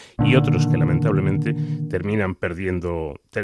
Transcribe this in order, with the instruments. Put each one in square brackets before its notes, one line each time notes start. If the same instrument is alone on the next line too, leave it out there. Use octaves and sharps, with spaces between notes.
[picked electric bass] A#2 D3 D#3